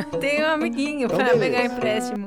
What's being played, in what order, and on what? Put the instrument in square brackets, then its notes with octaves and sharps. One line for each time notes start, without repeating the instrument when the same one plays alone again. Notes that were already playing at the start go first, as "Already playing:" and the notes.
Already playing: [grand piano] D4 D#4
[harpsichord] E3 [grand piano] C#4
[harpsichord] A3
A#3
D4
[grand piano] A#3
[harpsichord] F3 [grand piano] B3
[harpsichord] D2 [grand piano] A#3
[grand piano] A#3
[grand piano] B3 [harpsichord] C4
[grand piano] B3
[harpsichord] B2
[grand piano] B3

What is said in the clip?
Tem um amiguinho então, pra beleza. pegar empréstimo.